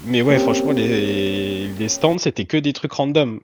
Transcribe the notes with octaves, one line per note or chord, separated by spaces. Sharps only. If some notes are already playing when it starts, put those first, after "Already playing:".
A#3 C4 C#4 G4